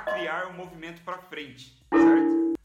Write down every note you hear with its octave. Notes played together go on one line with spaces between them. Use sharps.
D#5 C6
D4 E4 G4 A4 A#4 C#5